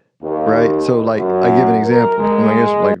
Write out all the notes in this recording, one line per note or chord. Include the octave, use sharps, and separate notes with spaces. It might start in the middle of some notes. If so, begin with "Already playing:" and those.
D#2
F#2
A#4
G#3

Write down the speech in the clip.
right? So, like, I give an example. I mean, I guess like